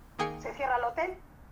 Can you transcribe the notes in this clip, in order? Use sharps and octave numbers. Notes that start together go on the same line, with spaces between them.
D#3 A#3 G#4 G5 G#5 C#7